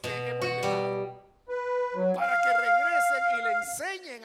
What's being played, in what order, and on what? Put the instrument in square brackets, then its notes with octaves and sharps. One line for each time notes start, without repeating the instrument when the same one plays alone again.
[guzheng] B2
F#4
G3
[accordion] B4
F#3
F5